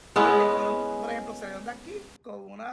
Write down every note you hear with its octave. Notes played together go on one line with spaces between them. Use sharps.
G#3 B3 C#4 E4